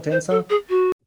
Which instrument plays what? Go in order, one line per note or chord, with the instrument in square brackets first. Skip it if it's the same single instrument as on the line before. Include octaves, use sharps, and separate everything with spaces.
[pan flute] C5
A4
G#4
F#4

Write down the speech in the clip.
Tänzer.